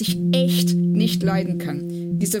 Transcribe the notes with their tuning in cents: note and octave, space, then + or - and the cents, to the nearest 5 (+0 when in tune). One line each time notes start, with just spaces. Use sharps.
F3 +0
F3 -25